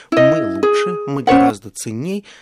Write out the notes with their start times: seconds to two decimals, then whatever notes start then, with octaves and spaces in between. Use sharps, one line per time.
0.12 E4 D#5
0.63 G#4
1.27 C#4 C5 C#5 F#5